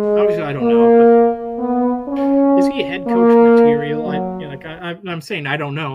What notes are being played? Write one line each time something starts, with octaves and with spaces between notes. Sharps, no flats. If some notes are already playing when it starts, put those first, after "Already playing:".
Already playing: G#3
A#3
B3
C#4
A#3
F#3